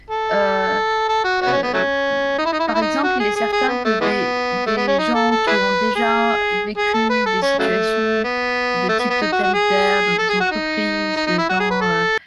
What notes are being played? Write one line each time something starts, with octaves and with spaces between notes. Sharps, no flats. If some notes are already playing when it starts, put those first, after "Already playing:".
A4
A4
F#4
F#4
B3
C#4
B3
F#3 A3 C#4
D#4
E4
D#4
E4
D#4
E4
D#4
F#4
G#4
G#4
G#4
B3
A3
E3 G#3 B3
A3
B3
C#4
D#4
A4
A4
E4 G#4 B4
G#4
G#4
A4
B4
A4
C#4
C#3 F#3 A3
B3
A3
B3
B3
D#4
F#4
F#4
G#4
A4
G#4
F#4
D#4
D#4
D#4
E4
F#4
G#4
B4
A4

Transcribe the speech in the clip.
euh, euh, par exemple, il est certain que des, des gens qui ont déjà vécu des situations de type totalitaire dans des entreprises, dans